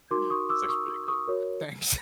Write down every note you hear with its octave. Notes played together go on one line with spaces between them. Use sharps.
D#4 F#4 A#4 C6 D6
C#6 D#6
D6 E6
C#6 D#6
C#6 D#6
F#4 A#4 C#5